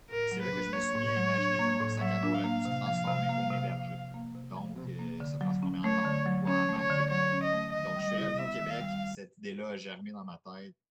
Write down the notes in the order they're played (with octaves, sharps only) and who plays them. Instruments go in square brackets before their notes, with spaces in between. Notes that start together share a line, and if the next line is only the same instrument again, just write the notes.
[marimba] A2 [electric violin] A#4
[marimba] F#3
[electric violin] B4
[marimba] D4
[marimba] A#3 [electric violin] C#5
[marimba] A2
F#3
D4
A#3
A2
[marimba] F#3 [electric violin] E5
[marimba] D4
[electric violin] F5
[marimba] A#3
C3
F3
C3
A#3
C3
F3
C3
A#3
C3
F3
C3
A#3
D3
F#3
C#4
[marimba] A3 [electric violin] C#5
[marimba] D3
F#3
[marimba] C#4 [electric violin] C#5
[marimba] A3
[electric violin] C#5
[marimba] D3
[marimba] F#3 [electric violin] C#5
[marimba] C#4
[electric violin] D#5
[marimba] A3
[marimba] D#3 [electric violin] D#5
[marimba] G3
E4
[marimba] B3 [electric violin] E5
[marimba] D#3
[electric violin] F5
[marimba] G3